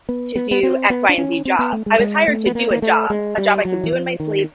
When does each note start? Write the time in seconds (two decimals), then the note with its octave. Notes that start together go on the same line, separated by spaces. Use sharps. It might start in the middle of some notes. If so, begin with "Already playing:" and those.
0.09 B3
0.36 B3
0.51 B3
0.63 C4
0.90 B3
1.09 D4
1.18 C#4
1.45 C4
1.59 B3
1.72 A3
1.86 G#3
2.00 G#3
2.28 A3
2.46 B3
2.55 A#3
2.71 A#3
2.82 A3
3.10 G#3
3.38 G3
3.65 F#3
3.84 E3
3.92 F3
4.20 D#3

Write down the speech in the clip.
to do X, Y, and Z job. I was hired to do a job, a job I could do in my sleep,